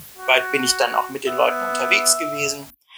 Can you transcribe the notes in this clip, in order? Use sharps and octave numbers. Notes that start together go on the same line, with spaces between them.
F#4
B3 E5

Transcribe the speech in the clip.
weit bin ich dann auch mit den Leuten unterwegs gewesen